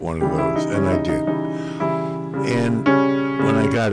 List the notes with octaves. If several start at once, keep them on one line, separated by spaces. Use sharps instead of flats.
C#3 E3 G3 G4
E4
D#4
C#3 E3 G3 C#4
E4
D#4
D#4
C#3 E3 G3 D#4
C#3 E3 G3 E4
C#3 G3
C#3 G3 C#4
C#3 G3